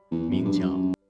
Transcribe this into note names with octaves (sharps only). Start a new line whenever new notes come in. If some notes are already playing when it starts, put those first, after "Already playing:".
E2
F#2
G2
F#2